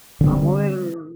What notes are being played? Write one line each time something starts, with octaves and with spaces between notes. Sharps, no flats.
D3 G3 B3 C4